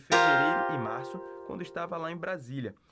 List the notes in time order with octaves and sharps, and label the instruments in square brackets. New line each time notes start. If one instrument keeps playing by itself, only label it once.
[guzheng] F4 G4 A#4 C5 F5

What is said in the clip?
fevereiro e março, quando estava lá em Brasília.